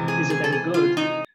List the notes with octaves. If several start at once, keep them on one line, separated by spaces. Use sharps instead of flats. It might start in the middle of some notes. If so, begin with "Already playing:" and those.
Already playing: C3 E3 G#3
G#4
G#4
A4
G#4
F4
D#4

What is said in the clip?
is it any good?